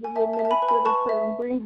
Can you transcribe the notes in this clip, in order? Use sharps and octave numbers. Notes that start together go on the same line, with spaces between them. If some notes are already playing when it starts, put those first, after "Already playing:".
G#5
E5 A5
A5
E5
A5
G#5 B5
B4
G#5 B5
B4 A5 C#6
E5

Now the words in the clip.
that you'll minister to her and bring